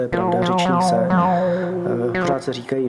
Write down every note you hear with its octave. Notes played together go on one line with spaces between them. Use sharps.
F3
F#3
F3
F#3
F3
F#3
F3
F#3
F3
F#3
F3
F#3
F3
F#3
F3
F#3
F3
F#3
F3
F#3
F3
F#3
F3
F#3
F3
F#3
F3
F#3
F3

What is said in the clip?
je pravda, řeční se. Hmm. Eh, pořád se říkají